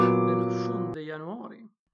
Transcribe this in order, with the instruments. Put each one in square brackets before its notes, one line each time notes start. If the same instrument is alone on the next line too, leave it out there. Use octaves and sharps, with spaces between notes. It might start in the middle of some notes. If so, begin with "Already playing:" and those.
Already playing: [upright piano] A#2 F#3 B3 D6